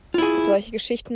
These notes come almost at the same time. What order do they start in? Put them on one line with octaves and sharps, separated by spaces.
F4 E4 G#4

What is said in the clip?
solche Geschichten,